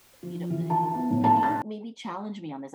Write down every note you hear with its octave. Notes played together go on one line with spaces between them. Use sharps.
F3
E3
A5
B3
A2
A5
A6